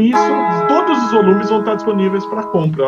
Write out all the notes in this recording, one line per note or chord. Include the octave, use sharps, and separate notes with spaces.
G#3 E4